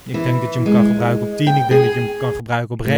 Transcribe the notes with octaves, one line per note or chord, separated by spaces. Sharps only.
E3
G#3
G5
G#4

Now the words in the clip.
Ik denk dat je hem kan gebruiken op 10. Ik denk dat je hem kan gebruiken op rechts.